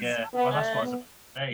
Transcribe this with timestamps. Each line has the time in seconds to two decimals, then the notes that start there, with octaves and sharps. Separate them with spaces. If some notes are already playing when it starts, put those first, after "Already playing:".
0.33 B3
0.81 B3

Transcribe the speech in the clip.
Yeah. Well, that's what I uh, was about to say.